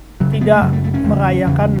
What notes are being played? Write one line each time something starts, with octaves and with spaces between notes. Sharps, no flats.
F#2 C#3 F#3
A3
B3
A3
F#2 C#3 F#3
A3
A3
C#4
E2 C#3
E2 C#3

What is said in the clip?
tidak merayakan